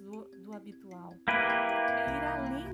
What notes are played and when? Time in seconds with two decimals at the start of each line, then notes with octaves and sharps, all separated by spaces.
1.28 A#3 E4 G4 B4